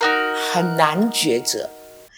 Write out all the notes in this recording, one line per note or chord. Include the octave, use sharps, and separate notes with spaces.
D#4 F#4 A#4